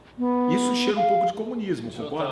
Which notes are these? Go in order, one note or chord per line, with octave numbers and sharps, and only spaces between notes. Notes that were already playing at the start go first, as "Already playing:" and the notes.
B3
F5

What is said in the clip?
isso cheira um pouco de comunismo, concorda?